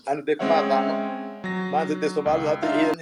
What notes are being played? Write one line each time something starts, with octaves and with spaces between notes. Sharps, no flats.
G#3 C4 C#4 C#5 E5 F#5
F#3 A#6
C#2
D4 D#4 F4 E5 F5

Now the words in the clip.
anu dee ma aqaano. Maanta dee soomaalidu hadda ciidan